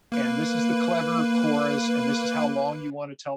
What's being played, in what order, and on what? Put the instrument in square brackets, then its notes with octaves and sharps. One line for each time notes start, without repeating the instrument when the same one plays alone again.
[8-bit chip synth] A#3 B4